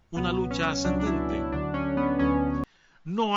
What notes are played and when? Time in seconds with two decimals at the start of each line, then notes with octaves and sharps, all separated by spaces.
0.16 C#2 B2 F#3 B3
0.51 C#4
0.84 C#2 B2 F#3 D4
1.00 D4
1.07 E4
1.30 E4
1.52 D2 D3 F#3 D4
1.74 C#4
1.97 B3
2.19 D2 D3 F#3 C#4